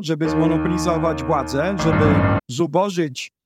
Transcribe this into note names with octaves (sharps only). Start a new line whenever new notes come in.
D#2 D#3
A1 A2
G1 G2
F#1 F#2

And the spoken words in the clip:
żeby zmonopolizować władzę, żeby zubożyć